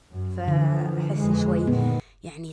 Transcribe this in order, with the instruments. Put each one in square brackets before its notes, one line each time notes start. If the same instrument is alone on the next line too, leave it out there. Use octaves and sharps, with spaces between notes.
[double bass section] F#2
[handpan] D3 [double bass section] E3 F3
[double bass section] F2 E3 G#3
[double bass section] A#2 D#3 [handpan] B3